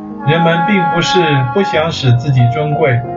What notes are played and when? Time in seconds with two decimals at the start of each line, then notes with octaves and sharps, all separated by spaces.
0.19 C#4 G#5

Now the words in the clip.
人们并不是不想使自己尊贵，